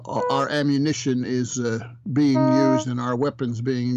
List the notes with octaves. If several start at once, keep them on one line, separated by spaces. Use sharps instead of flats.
B4
D#4